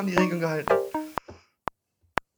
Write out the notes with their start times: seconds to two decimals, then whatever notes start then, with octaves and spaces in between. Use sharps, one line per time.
0.17 F#3 D#4 D5 C#6
0.70 G4 A#4 C5 D5 E5 G#5
0.94 D#4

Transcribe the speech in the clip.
an die Regeln gehalten.